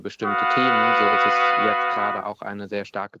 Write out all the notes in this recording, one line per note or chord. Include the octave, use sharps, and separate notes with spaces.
B3 F#4 B4 F5 D#6